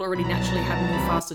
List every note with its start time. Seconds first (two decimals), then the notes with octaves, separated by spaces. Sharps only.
0.15 C2 B2 F#3 B5
0.24 A#5
0.33 A5
0.43 A#5
0.55 C2 B2 F#3
0.93 C#2 C3 E3 G3 B5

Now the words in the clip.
already naturally have more faster